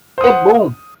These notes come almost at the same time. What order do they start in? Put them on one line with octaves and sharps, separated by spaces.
C5 D#6 F#5